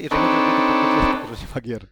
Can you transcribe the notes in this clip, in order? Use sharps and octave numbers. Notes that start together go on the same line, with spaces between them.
C4 D4 D#4 A4 B4 C#5